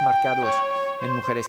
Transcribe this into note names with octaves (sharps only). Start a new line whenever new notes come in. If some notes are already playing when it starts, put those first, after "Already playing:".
Already playing: G5
C#5
C#5
C5